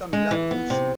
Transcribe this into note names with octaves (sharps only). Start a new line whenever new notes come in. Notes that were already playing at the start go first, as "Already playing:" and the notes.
G#3
E3
B3
C3